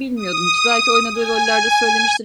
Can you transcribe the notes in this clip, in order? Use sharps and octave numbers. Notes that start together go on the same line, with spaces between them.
D#6
G#5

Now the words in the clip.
bilmiyordum hiç. Belki oynadığı rollerde söylemiştir